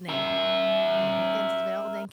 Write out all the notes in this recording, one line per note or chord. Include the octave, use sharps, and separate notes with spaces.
A#4 E5